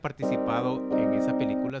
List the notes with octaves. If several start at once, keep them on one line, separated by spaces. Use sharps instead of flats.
G3 C4 D#4 A#4
G3 C4 D#4 A#4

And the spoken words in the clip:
participado en esa película.